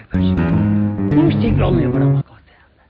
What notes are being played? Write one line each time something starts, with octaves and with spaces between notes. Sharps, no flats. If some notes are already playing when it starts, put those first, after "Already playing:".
F#2
E2
G#2
G2
D3
G#2
F#1
B2
C#3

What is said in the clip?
Ekber çünkü. Bu iş tekbir almıyor bana bak.